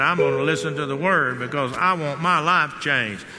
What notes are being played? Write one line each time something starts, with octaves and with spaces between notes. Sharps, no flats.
G#4 B4 D7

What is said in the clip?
I'm going to listen to the word because I want my life changed.